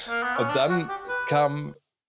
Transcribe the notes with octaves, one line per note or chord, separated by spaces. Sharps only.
A#3
B3
C#4
D4
F#4
G4
B4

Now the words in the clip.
Und dann kam